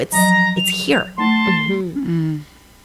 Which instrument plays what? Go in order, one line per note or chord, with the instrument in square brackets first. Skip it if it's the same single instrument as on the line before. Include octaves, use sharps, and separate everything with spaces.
[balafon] F3 F#3 [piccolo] A#5
[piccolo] F7
[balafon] A3 D#4 [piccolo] A5 [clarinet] C6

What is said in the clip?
It's it's here mm-hmm. Mm-hmm.